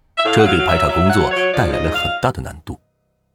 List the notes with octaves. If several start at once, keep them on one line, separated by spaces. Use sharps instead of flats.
E5
A2 F5
F#5
F#3 F5
F#3
F#3 E5
F#3 E5
F#3 F#5
F#3
F#3 C#5
F3 D5
G#2
D#5
G#2
F5